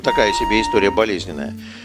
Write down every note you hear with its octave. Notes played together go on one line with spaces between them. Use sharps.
A#5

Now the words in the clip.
такая себе история болезненная.